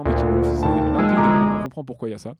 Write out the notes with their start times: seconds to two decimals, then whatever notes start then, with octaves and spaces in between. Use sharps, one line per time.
0.05 D2 A#2 F4
0.63 D#2 A5
0.98 F3 G#3 E6
1.17 G1 A#5 D6